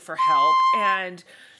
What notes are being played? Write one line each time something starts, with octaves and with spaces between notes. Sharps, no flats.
C6